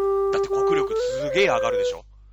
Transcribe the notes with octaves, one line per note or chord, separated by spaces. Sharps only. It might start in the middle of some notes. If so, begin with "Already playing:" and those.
Already playing: G4
G4
A4
B4
C5
D5
C5
B4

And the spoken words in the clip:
だって国力すげえ上がるでしょ